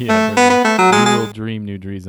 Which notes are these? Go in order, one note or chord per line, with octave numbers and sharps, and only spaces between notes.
A3
B3
B3
A3
F#3
G#3
G#3